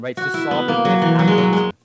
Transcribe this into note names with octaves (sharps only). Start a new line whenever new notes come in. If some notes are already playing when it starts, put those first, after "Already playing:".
F#4
E4
B3
A#3
F#3
E3
F#3
G#3
F#3
G#3